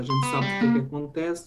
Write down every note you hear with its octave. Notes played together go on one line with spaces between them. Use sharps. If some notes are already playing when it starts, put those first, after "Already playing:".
C6
B3
G3
A#3